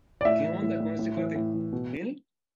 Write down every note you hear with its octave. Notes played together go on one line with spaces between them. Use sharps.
D5
A2 E5
E3
A2
A2
A2
E3
A2
E3
B2